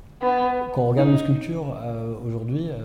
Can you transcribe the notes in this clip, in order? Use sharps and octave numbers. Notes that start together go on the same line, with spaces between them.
B3
D#4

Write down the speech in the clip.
quand on regarde une sculpture euh, aujourd'hui